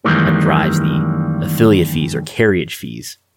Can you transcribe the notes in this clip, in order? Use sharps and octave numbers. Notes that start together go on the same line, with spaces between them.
F#2 D#3 E3 G3 G#3 A#3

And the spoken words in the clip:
that drives the affiliate fees or carriage fees